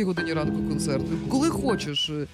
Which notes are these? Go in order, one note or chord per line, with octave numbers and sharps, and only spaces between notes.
E3 G6
C#2
E3
C#2
C#3
G3
G6